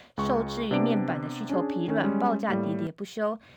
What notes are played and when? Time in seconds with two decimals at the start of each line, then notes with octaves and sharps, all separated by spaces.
0.17 C#2 G#3 C#6
0.71 C3 B3 D4 D5 D6 D7
1.50 C#4 D4 G#4
1.88 D#3 C#4
2.04 G3 G#3 C#4
2.48 A2 G3 A#3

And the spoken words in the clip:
受制于面板的需求疲软，报价喋喋不休。